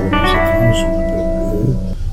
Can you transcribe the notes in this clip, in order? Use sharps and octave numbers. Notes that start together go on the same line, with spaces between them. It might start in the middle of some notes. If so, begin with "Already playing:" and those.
Already playing: F#2 E3 G3
D4
F#4
E4